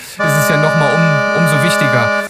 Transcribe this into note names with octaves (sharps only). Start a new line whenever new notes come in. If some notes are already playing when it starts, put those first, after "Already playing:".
G#3 D5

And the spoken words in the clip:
ist es ja nochmal um, umso wichtiger.